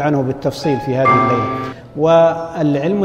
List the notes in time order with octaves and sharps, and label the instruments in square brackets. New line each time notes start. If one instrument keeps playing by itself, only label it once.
[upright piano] G#5
[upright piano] D2 A2 C3 [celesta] D6 C7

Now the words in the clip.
عنه بالتفصيل في هذه الليلة. والعلم